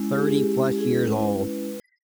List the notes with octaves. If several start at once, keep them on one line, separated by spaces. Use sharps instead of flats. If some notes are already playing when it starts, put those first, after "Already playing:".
Already playing: G#3 C#4 E4
G4
G#4
G4
G#3 C#4 E4 G#4
B4
B4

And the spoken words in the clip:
30 plus years old,